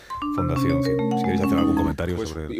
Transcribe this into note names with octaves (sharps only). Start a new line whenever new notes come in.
C6
D4
C3
C#4
C#5
A#4
A3
F#5
G#3
C#4
D#4
F2